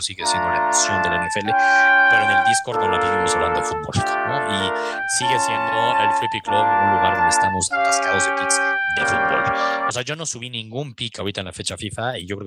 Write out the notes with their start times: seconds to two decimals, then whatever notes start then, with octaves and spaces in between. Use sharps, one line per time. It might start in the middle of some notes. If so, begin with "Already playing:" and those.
0.21 A3 D4 F4 A#5
0.85 A5
1.46 C#4 F4 G5
2.71 A#3 D4 F4 A4
3.96 A3 D4 F4 G4
4.29 A4
4.59 A#4
4.91 G5
5.22 C#4 F4 A5
6.47 A#3 D4 F4 A5
7.72 C#4 G4 F5
8.03 G5
8.35 G5
8.97 G3 A#3 C#4 G4
9.60 D5